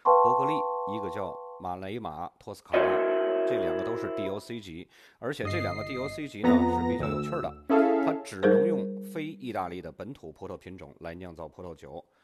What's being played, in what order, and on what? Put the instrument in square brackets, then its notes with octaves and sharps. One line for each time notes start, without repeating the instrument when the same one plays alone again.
[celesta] B4 F5 G5 A5 C6 C#6
[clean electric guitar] E4 F#4 A#4 C5 C#5 D#5
[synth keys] G1 D#5 C7
F2 B3 A#5 A#6
D2 E6
C#4 E4 G#4 A4 E5 F5
[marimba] G3 D#4 G#4 A#4 C5